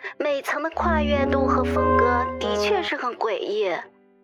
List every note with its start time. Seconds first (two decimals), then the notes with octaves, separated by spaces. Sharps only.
0.75 D2
1.15 E2 C#4
1.75 C5
2.43 G#3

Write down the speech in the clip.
每层的跨越度和风格的确是很诡异。”